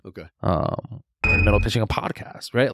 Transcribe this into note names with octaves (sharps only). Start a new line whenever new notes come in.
F1 C4 D#7